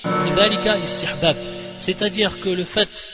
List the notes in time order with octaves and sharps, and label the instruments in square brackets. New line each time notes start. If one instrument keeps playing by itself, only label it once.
[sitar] A#2 D3 F#3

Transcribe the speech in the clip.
istihbab, c'est-à-dire que le fait